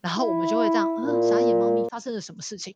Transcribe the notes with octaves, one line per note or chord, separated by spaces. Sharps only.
E4
A#2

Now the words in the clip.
然后我们就会这样，嗯，傻眼猫咪发生了什么事情？